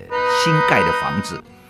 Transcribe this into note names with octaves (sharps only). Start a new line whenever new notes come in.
D#4 B4 A#5